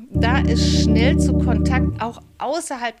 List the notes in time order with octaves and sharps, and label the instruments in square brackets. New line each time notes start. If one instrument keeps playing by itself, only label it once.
[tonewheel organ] D#2 A2 D#3 F#3 D4